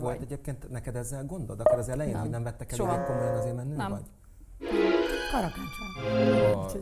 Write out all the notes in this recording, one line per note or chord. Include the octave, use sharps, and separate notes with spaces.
D#5
F2 C#3 F3
C#4 E4 F4 G#4 A#4 B4
G#5 F#6 G6
D6
A2 C3 G#4 C5 F5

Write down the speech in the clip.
volt egyébként neked ezzel gondod? Akár az elején, nem. hogy nem vettek eléggé komolyan azért, mert nő nem. vagy? Nem. Karakáncsaj. Igen, a,